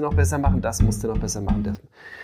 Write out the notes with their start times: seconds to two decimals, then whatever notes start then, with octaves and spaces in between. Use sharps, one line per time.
0.11 F2
0.46 F#2
0.80 G#2
1.15 F3
1.49 G#3